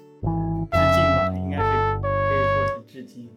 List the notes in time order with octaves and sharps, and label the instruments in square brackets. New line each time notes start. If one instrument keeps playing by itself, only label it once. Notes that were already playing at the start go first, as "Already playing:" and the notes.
[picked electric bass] G#1 E3
[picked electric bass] F1 F2 C#3 [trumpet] E5
[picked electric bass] F#2
[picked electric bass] G1 [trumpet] A4
[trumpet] C#5